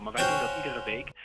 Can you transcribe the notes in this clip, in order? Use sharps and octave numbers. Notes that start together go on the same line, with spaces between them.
C#4 F#4 C5 G5 C#6